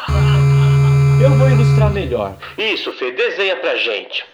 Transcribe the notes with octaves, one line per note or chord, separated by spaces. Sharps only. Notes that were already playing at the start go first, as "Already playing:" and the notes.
D#2 C#3